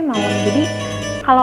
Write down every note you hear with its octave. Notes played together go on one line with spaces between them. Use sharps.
G#2 G#3 B3
B4
D5
C#5
D5
D5
C#5
C#5
D5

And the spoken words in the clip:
malam. Jadi kalau